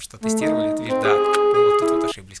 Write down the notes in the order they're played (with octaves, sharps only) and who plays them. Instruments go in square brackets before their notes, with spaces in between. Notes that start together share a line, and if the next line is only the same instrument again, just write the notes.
[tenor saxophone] A3
D#4
C4
G#4
G#4
E4